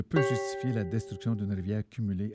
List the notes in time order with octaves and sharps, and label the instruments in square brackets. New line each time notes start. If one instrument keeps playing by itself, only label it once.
[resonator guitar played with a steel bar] G4 C#5